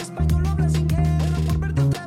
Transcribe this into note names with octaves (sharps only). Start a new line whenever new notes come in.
D#2
D#2
D#2
D#2
C#3